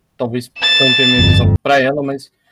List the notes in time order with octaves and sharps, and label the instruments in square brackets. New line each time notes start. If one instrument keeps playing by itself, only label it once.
[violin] A6 E7
[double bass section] G1 F2